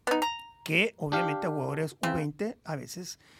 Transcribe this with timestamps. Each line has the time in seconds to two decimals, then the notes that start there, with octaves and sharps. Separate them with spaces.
0.07 B3 D#4
0.22 A#5
1.12 D4 G4 F5
2.03 C#3 C4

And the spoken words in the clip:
que obviamente a jugadores U20 a veces